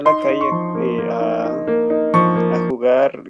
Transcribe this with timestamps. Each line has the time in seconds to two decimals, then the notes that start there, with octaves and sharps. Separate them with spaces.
0.05 D#4 C6
0.29 D#4
0.41 C#6
0.52 F3
0.75 A#3
0.98 A#3
1.20 D#4
1.44 D#4
1.67 A#3
1.90 D#4
2.14 F3 C#6
2.36 A#3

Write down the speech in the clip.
la calle eh, a, a jugar